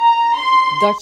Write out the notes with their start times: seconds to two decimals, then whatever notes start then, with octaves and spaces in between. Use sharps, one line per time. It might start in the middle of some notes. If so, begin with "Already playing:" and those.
Already playing: A#5
0.36 C6